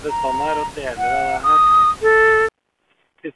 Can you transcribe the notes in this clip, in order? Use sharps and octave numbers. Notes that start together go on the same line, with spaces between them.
A#5
F#5
D#6
A4